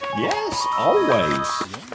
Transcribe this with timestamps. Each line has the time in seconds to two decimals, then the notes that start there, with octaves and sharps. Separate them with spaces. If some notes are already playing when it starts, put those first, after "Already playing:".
Already playing: C#5
0.13 G#5
0.24 A#5
0.37 A#5
0.48 D#5 B5
0.61 C#6
0.73 E6
0.97 G#6
1.09 G6
1.21 E6
1.33 D#6
1.45 C#6